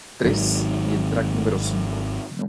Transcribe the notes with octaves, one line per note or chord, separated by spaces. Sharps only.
G#1 G#2 D#3 F#3